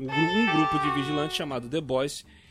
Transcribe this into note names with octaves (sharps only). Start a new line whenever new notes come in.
A4
G4
F#4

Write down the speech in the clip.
um grupo de vigilantes chamado The Boys,